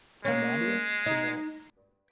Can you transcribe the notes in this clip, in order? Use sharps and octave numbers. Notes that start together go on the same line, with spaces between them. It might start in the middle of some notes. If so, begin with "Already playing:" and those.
G#3 A#3 C#4
D#4